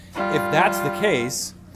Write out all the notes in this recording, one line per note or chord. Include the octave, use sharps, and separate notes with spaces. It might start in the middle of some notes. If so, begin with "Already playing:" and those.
G3 F4